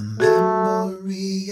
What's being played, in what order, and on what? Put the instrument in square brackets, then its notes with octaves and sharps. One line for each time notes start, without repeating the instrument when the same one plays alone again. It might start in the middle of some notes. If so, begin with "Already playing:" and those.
[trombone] A3 [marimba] F#4 G#4 A4